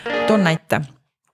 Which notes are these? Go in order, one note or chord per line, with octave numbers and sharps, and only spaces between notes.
A#3 D4 G#4